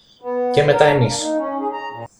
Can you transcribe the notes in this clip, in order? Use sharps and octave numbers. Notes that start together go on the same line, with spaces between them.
B3
A#4
D4
A#3
D#4
C#4
G#4
A#5
A#2